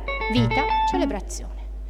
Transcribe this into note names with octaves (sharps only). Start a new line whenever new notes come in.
C#5
A4
A#2
A4
A5
C#4